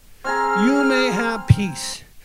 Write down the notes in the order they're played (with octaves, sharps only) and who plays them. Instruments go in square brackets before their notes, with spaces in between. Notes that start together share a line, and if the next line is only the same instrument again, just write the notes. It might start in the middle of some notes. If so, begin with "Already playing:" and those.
[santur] C4 G#5 A#5 [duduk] G#4 [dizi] F6